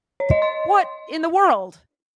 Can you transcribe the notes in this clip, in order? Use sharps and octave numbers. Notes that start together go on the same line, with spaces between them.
C#5
D#5
C6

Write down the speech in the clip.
what in the world?